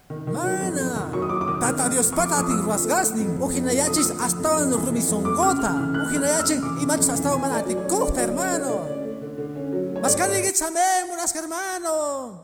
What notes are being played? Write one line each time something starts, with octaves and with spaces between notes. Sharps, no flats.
D#3
D#3
F#3
F2
F2
D#3
F#3 C#6
D#6
F#3 D6
D6
D#3 D#6
C3 F6
F2
A3
F3 C#6
D6
F2 D#6
F3 E6
D3
A3
A3
F2
F2
F2
F3
D3 D#6
E6
A3 D#6
F3
F2
F2
E3
F2
F2
A3 D6
C#3 F6
C#3 F6
E3 F6
A3 F#6
F2
F6
A3
E6
C#3
E3 D6
C#3
F2
E3
C#4 G#5
A3 D5
F#3
C#5
C#4
D3 D5
F#3 D#5
C#4
D3 C#5
A3 D5
C#4
A3
D3
D3
C#4
F#3
A3
C#5
A2 D5
A2